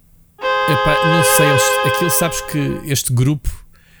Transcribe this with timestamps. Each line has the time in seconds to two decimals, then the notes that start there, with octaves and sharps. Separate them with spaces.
0.42 G#4 C5